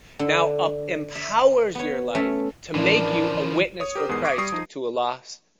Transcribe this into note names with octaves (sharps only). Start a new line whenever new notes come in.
D3
E5
B3 C#5
A3 C#4 E5
A1 E3 F3 D4 A#4
C#5 D#6
G4 A#4 C5 D#6
E2 G#2 B3 G#4 A#4 C7
C#6 D6 G#6 A#6 C7 D7
G3 C#6 D#6 C7
F3 D#4